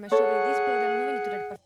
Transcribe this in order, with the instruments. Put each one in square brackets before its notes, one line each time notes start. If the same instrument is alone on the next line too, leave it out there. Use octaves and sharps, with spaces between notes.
[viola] G#4 F#5 [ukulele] A4 C#5